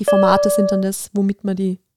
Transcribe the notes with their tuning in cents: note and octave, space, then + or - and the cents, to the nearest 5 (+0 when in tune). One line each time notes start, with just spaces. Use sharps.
D5 -10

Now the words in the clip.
Die Formate sind dann das, womit man die